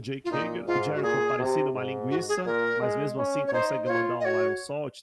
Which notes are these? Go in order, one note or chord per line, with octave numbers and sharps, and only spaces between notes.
F4
A#2 D#4
G#2 F4
F#4
A#2 G#4
C3
G#2
F#4
G#4
A#2 A#4
G#3
C#4
C#5
D#4 C5
C5
F4 C#5
D#5
F#4 C#5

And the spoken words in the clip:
Jake Hager, o Jericho parecendo uma linguiça, mas mesmo assim consegue mandar um Lion Salt,